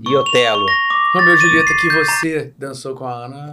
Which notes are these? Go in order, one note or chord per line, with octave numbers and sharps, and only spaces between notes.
C#6
F7
C#6
A#6
D6
A6
D#7
C7
G6
A#5